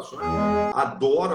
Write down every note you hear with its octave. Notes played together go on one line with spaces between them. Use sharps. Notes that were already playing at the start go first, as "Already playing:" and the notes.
E2 G#4
G#3